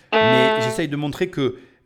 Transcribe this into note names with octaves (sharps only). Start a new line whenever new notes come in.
A3